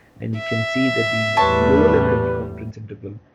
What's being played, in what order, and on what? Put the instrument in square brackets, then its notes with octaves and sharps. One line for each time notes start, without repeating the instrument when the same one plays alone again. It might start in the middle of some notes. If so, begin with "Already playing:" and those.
[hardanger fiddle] E5
[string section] E2 A2 G3 [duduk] B4 [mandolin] C#5 A5 C6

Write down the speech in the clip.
and you can see that the lower limit of the confidence interval